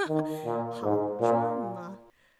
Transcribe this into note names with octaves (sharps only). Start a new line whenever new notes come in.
D#3
A#2
G#2
A#2